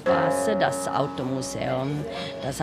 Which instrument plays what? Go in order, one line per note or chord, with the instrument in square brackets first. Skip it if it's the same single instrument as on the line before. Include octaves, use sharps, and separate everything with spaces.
[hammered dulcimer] F#2 C#3 [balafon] C5